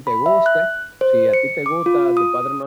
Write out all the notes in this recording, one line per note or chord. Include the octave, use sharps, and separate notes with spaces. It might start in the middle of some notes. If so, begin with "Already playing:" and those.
B5
E5
F#6
C5
C#7
D6
F4
D#6